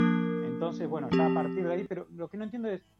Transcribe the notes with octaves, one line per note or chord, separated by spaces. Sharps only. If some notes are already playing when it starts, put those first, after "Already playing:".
Already playing: F3 A#3 D4 A#4
F3 C4 G4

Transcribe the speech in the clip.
entonces, bueno, ya a partir de ahí, pero lo que no entiendo es,